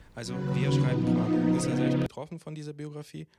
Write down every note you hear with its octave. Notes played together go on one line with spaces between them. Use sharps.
D#2 C#3 F#3 B4
A#2 F3 B3 D#4
C#3 F3 B3